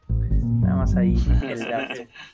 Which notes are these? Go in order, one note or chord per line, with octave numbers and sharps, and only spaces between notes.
A1
G#1
A#2
F#2
G#1
F#3
B1
A#1